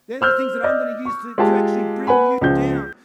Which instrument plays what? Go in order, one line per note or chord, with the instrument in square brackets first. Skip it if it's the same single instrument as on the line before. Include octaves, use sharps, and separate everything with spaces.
[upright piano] C5 E6 F6 G6
D5 D#5
C#6
G#3 F4 G4 A5
B4 F#5 G#5 B5
C#2 F3 G6